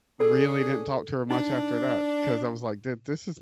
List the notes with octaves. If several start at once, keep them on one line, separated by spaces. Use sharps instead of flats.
C#4 D4 G#4 A4
D4 D#4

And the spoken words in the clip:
really didn't talk to her much after that because i was like "Dude, this is